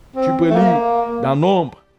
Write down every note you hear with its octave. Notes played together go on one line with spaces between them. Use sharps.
C4
A3
A#3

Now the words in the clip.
tu peux lire dans Nombre,